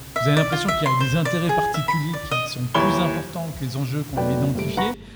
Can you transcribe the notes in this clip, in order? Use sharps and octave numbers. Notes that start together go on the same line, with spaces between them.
E5
D5
F4
E5
C6
C5
D5
G#4
E5
B5
D5
D#5
D#2 E3 C#5 B5 G7
F1 B2 F#3 B4 D5 G5
F#1 G3 A3 D7
B4 F#5 A#5 B5 C#6 A#6